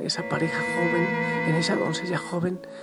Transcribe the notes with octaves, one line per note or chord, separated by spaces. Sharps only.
A#3 B4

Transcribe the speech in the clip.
esa pareja joven, en esa doncella joven,